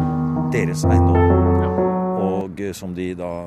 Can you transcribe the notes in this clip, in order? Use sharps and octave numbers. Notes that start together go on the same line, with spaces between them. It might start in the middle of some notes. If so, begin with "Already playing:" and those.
Already playing: E2 D#3
D#3
F2 A#4
A4
F#3
A4
F#3